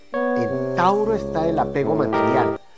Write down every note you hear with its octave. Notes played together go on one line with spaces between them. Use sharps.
B3 C#5
C3
C#2
A2
G4 A#4 D#5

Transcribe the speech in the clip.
En Tauro está el apego material,